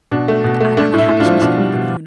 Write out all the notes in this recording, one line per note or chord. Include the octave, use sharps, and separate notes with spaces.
B2 D4
A3
B2
A3
A3 D4
A2 E4
A2
D4 F4
F3
B2 D4 F4
G3
B2